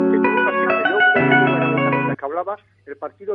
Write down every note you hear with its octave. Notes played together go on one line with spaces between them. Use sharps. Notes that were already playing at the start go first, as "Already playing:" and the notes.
Already playing: F#3 A3 C#4
B4
B4
C#5
E5
F#5
F#5
C#3 E3 B3 E5
F#5
E5
E5
C#5
B4